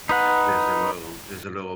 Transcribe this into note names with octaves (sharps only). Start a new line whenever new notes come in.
D#4 B4 F#5